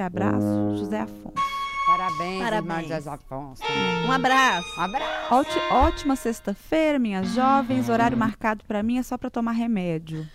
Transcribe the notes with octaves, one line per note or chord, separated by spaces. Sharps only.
G#2
C#6
A4 A#4
D#6
D#4
D#4 F4
B1 A#3
A#2
C3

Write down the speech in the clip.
Abraço, José Afonso. Parabéns, Parabéns. irmão José Afonso também. Um abraço. Um abraço. Óti- ótima sexta-feira, minhas jovens. Horário marcado pra mim é só pra tomar remédio.